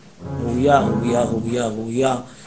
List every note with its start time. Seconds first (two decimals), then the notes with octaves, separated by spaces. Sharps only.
0.19 F2 C#3
0.77 F2 C#3 G#3 B3
1.06 G#3 B3